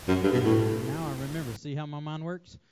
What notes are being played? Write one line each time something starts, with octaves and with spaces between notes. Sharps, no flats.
F#2
G2
B2
A2